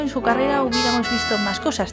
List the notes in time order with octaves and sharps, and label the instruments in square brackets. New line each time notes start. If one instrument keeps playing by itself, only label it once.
[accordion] F3 G4 [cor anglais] A3
[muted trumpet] G#4 [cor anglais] A4 [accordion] C#6
[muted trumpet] E5 [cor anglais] F#5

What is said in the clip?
en su carrera hubiéramos visto más cosas.